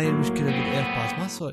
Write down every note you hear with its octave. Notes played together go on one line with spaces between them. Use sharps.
A2 F#3 A#3
B3 C4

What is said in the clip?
هي المشكلة بال AirPods ما صار